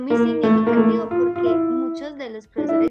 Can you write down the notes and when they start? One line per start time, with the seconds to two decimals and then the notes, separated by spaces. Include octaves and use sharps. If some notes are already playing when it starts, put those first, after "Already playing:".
0.10 A#3
0.43 A3
0.67 A#3
0.77 A3
1.11 F4
1.36 F4
1.45 E4
2.58 D4
2.69 E4